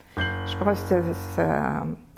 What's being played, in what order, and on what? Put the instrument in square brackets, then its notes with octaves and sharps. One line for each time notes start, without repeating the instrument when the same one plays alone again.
[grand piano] F#1 G6 C7 F#7